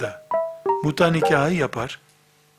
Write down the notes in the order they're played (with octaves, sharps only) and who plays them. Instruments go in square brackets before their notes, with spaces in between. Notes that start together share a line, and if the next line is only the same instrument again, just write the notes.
[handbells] D#5
E5 B5
G4 A#5
F5 G6
A#4 C#5 G5